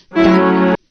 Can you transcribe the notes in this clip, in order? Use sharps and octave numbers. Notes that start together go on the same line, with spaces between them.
F#3 A3 C#4 E4